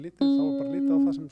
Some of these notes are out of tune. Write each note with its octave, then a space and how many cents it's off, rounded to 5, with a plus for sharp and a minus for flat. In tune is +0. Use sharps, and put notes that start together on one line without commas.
C#4 +0